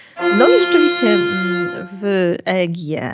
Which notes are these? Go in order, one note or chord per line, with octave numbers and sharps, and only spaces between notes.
F3 F4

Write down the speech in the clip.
No i rzeczywiście mm, w EEG